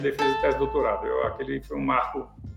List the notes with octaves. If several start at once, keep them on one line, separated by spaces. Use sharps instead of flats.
A4 A5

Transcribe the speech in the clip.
defesa de tese de doutorado. Eu, aquele foi um marco